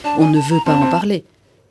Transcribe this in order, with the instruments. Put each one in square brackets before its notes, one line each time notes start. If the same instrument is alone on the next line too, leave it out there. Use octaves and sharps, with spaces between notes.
[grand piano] D4 [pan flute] A5
[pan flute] G#5
A5
A#5
[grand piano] C4 [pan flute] A5
[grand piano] C4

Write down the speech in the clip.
On ne veut pas en parler.